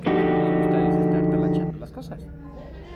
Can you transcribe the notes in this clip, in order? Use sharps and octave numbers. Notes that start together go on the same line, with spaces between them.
D3 F3 D#4 F#4 G4